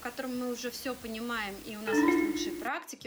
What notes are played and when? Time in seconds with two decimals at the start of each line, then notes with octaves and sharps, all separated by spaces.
1.87 A4
1.93 D4
1.98 D#4
2.03 E4
2.08 F4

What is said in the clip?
котором мы уже все понимаем, и у нас есть лучшие практики,